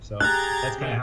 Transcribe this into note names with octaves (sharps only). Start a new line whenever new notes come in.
G4 G#4 A#5 F#6 G#6 A6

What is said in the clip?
So that's kind of Yeah.